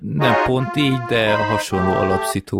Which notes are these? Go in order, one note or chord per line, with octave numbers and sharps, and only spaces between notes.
D#4 F4 F#4 G#4 C#5 D#5
F4
D#4 C5 B5
A3 G4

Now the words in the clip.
nem pont így, de hasonló alapszitú